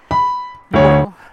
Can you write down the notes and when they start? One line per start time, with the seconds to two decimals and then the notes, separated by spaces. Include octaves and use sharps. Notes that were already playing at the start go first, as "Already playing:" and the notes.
0.11 B5
0.74 D2 C#5